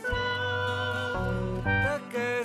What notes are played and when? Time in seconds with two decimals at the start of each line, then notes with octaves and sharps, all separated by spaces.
0.12 G2 B5
0.51 F6
1.14 D#1 F#3
1.66 G2 G5 A#5